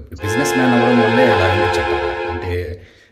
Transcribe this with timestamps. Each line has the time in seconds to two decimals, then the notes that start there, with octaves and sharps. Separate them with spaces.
0.22 F4 A4 A#4 C5 F#5 G#5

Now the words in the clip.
బిజినెస్ మ్యాన్ అవ్వడం వల్లే ఇలా ఉండొచ్చు అంటారా అంటే